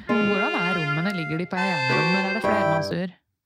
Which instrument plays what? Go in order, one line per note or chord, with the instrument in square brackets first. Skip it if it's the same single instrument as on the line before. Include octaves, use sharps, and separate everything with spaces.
[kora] G#3 [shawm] F4
[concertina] F5
[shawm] C5 [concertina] A5
[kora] F#4 G4 B4
[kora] G2 [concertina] E4 G5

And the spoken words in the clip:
Mm. Hvordan er rommene? Ligger de på enerom, eller er det flermannsstuer?